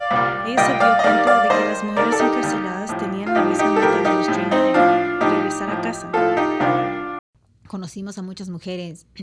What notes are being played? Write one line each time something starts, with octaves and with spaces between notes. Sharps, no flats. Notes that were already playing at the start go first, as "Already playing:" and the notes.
Already playing: D5 F5
C2 A#2 G3
C2 A#2 G3 D#5 G5
D5 F5
D#5
D#2 D#3 G3 D5 F5
D5 F5
D#2 D#3 G3 C5 D#5
D#2 D#3 G3 A#4 D5
A4
D#4 G4
D#2 D#3 G3
A2 F3
F4
A2 F3 D#4 G4
D#4 G4
A4
A2 F3 G4 A#4
D#4 G4
A2 F3
C4 D#4
A2 F3 D4 F4
A2 F3 D#4 G4
A2 F3
A2 F3 F4 A4
D#4 G4
C2 C3 D#3 D4 F4